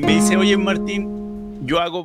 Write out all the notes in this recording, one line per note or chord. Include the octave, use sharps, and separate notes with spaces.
G#3 F4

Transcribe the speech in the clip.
me dice, oye Martín, yo hago